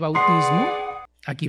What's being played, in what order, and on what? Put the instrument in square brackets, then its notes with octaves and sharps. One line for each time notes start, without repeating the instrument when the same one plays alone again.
[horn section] G#4 B4 D5 [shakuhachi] F#5 [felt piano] C6 C7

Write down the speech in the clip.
bautismo? Aquí